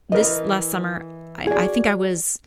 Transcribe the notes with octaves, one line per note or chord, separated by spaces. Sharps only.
E3 A#4 D#5
F#4 G#4 D5